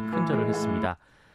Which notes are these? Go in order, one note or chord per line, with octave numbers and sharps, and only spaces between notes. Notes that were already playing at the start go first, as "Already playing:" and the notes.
Already playing: A2
E3
G#3
A2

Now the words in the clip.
큰절을 했습니다.